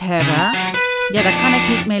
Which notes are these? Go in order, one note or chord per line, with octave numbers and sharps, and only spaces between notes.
C#3
A#5
F#3
B4
F2 D4